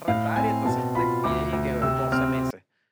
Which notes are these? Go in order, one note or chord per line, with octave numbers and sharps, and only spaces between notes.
A2 F5
C4 G#5
B2 A5
F4 B5
D2 D6
D2
C3 E6
C4 F6